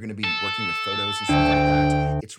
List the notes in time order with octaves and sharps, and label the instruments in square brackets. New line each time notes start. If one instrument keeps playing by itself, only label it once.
[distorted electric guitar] A4
[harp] D2 [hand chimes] D4 [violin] G5